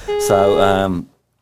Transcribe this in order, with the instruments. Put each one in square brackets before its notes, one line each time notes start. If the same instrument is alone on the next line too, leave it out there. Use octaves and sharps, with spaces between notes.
[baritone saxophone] G#4